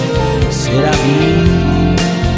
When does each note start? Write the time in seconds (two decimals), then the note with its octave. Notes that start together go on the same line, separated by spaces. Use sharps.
0.10 A#4
0.19 A2 A4
0.48 G3
0.77 D2 G4
0.96 A4
1.06 C3 D#3 G3
1.12 A4
1.15 G4
1.35 F2
1.64 D3 G3
1.93 G2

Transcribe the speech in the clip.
c'est la vie.